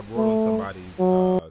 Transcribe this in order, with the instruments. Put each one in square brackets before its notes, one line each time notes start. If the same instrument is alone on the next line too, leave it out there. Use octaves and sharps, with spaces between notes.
[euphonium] A3
F#3